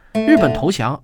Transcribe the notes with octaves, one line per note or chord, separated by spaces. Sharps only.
A3
D3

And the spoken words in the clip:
日本投降。